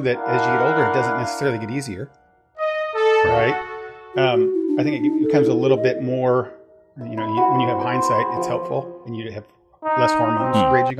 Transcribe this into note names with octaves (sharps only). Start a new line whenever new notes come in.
D4 E4 A#4 F5 F#5
D#5
A4
F#4
F#4
F#4
E4
D4
D4
D#4
A4
E4
G4
D#5
E5
E4
F#4
C4
C5
B5
G#4
F3
D#4
C4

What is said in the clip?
that as you get older it doesn't necessarily get easier right? Um, I think it becomes a little bit more, you know, you, when you have hindsight, it's helpful and you have less hormones Hmm. raging